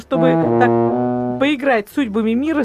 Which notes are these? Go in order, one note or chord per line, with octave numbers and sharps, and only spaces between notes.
E3
A#2
B2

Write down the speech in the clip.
чтобы так поиграть судьбами мира,